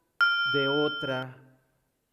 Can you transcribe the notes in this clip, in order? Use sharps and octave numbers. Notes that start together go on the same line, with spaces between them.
F6